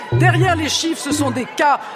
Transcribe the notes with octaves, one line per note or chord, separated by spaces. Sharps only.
A#2
C3
A#2
C3
F#2
G2
A2